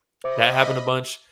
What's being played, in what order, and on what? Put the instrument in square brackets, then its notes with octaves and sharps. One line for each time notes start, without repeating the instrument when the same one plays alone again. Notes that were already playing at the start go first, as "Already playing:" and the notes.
[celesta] C5 E5 D6 [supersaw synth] D#5 B5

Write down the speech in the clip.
That happened a bunch.